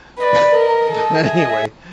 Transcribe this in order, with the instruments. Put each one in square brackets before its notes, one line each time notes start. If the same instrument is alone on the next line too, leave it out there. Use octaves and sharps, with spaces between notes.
[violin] B4 [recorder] D5 D#5
[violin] A#4 [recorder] D#5
[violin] A4
[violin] G#4 [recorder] E5
[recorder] D#5
E5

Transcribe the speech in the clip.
but anyway,